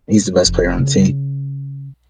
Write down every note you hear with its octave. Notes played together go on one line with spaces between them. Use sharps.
F1
C#3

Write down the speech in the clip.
He's the best player on the team.